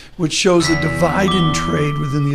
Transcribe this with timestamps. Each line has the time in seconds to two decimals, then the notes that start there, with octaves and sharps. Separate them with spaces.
0.60 E2 E6 B6
1.28 D6 G7